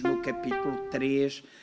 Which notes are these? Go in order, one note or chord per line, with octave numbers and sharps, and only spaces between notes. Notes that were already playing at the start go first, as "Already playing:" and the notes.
F4
G4